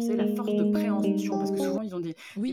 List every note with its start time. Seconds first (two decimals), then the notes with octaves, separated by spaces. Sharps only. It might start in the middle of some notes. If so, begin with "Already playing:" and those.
Already playing: A#3
0.19 G#3
0.47 G#3
0.75 D#4
1.04 G3
1.32 G4
1.60 C#4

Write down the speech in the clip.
savez, la force de préhension parce que souvent ils ont des, oui.